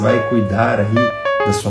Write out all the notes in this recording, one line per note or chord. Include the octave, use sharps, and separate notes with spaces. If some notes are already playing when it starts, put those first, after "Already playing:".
C#5
D5
D5
C#5
G#4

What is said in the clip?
vai cuidar aí da sua